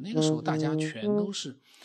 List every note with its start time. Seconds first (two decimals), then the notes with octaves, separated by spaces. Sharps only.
0.14 D#3
0.44 D#3
1.02 G#3